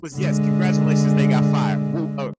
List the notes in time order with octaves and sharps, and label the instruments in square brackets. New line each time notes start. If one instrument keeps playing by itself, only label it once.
[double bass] D3 G#3